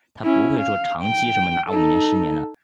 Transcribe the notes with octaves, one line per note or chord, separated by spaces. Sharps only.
C#4 E4
F5
G5
D#4 A4